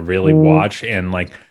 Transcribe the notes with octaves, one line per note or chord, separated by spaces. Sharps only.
D#3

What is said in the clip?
really watch, and like